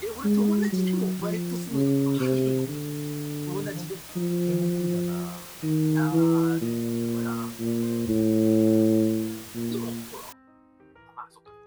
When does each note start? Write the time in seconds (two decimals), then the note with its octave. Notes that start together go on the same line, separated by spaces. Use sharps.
0.24 G#3
0.73 F#3
1.22 F3
1.72 C#3
2.20 C3
2.69 D3
4.16 F3
5.63 D#3
6.12 E3
6.61 A#2
7.59 A#2
8.08 A2
9.55 A#2